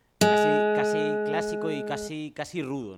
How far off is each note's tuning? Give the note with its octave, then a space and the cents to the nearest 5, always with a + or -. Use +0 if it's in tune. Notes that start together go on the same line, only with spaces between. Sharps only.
G#3 +20